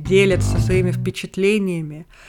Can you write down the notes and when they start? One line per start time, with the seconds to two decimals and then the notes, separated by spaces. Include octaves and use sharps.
0.05 C3
0.32 G1
0.55 A1 A2
0.71 B2 F#3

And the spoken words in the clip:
делятся своими впечатлениями.